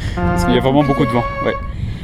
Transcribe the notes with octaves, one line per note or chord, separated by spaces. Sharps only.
F3
C#5